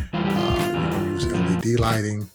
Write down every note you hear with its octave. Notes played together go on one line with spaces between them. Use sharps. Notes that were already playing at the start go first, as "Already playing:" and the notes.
E2 E3 G3 F4
G4
F4
E2 E3 G3
A#2 F3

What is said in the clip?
uh, you can use LED lighting.